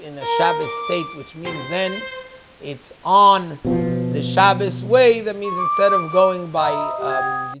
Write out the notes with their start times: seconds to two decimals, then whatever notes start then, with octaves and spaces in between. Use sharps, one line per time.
0.21 A#4
0.63 D6
1.46 C5
3.65 B2 F3
5.44 C#6
5.57 D6
6.09 D6
6.57 D#5 E5 A#5 B5 D#6 E6
6.98 G4 D#6
7.09 F#5 G5 D#6 G#6